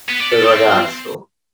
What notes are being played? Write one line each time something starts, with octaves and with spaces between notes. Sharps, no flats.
B3
D5
A4
C4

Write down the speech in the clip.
del ragazzo,